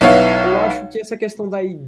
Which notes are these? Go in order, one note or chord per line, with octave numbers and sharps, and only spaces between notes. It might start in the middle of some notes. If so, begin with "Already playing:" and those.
B1 B3 E4 C#5 F5